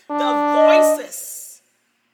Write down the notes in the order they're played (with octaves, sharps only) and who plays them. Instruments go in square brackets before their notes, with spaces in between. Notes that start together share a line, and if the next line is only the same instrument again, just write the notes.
[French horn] D4
[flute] D#5